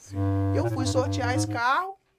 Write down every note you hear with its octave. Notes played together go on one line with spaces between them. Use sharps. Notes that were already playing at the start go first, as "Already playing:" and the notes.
G2
A#2
A2
G#2
G2
G#2
G2
G2
G#2
G#2